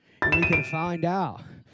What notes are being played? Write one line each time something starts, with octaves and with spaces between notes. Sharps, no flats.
A6
E7
D#7
D7